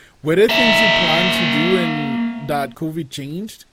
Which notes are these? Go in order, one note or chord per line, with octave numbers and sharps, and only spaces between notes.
A#3 E5